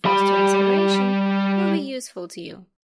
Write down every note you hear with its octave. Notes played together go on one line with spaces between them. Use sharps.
G3 B5